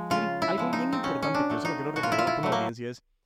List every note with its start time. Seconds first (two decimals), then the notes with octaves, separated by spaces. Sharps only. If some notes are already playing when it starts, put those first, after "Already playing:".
Already playing: F3 G#3
0.10 C#3 F4
0.42 E4
0.58 F3 G#3
0.73 D#4
0.93 C4
1.03 B2 C#4
1.22 C#4
1.34 D4
1.50 F#3 A3
1.65 D#4
1.96 B2 F#4
2.03 F4
2.12 E4
2.18 F4
2.27 E4
2.43 F#3 A3
2.52 A#3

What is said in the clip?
Y algo bien importante que yo se lo quiero recordar a toda la audiencia es